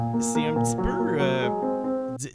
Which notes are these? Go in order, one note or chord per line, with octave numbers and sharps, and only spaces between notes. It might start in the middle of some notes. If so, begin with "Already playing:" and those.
Already playing: A#2
A#3
A#3
A#2
F#3
A#3
F#3
G#3
C4
C4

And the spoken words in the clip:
c'est un petit peu euh, di-